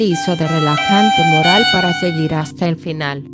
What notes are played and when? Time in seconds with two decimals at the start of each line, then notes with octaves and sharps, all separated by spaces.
0.12 G5
0.45 E5
0.77 G5
1.44 F#5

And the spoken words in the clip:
hizo de relajante moral para seguir hasta el final.